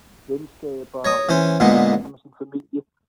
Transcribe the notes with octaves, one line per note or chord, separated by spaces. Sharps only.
C#5 A#5 D#6
E3 C#4 C5
A#2 D3 G#3 B3 D#4